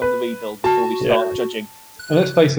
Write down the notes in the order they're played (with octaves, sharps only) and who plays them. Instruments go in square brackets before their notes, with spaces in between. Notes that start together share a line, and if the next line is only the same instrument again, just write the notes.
[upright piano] B4
[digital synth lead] F#4 [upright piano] A5
[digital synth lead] F#6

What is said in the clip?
on the rebuild before we start judging. And let's face